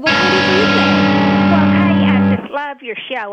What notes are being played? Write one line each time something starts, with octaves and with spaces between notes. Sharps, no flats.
G2 C#4